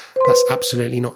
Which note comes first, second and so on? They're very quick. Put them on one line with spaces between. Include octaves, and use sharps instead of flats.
C5 C6 B4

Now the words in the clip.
That's absolutely not